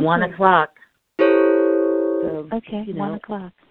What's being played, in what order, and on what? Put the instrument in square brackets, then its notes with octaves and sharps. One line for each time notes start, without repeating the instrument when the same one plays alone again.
[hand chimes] E4 G4 A4 C5 C#5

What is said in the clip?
one o'clock. So Okay, you one know, o'clock.